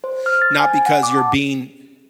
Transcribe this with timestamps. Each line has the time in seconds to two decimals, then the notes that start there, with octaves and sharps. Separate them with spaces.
0.04 C5
0.26 F6
0.42 A6
0.60 G#5
0.86 F#5
1.03 D6
1.17 A5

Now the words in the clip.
not because you're being